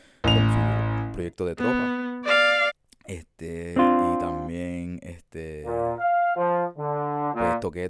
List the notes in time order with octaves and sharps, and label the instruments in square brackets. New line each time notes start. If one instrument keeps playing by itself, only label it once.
[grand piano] A1 F7
[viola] B3
D5 F5
[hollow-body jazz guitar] C4 D4 F4
[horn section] A#2
F5
F3
D3
A#2